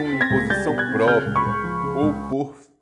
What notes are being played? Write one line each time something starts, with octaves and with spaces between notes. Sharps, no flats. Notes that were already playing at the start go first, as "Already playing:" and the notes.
Already playing: A6 B6
C4
G#6 A#6
C#2
G3 G6 A6
B2
F#6 G#6
C4
C#3 F6 G6
C#2
B5 C#6
C#2
F3
C#3
C#2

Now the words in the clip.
uma imposição própria ou por